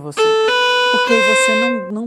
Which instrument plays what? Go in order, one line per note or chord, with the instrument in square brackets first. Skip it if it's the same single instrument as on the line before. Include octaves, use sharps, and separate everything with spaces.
[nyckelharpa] A4
B4
C5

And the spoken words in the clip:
você. Porque aí você não, não